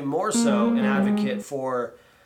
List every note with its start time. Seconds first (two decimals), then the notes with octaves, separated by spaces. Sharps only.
0.34 A#3
0.49 G#3
0.62 A#3
0.82 G#3
0.95 G3
1.04 G#3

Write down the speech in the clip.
more so an advocate for